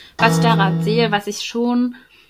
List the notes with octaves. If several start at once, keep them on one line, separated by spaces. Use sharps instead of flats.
F#2 E3 A#4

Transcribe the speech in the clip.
was ich daran sehe, was ich schon